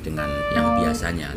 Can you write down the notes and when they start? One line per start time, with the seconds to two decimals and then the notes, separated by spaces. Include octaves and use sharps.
0.18 D5
0.56 A#3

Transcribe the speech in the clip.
dengan yang biasanya.